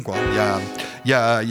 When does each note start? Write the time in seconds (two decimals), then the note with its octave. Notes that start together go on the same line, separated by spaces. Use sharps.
0.14 B2 G#3 C4 D#4 F#4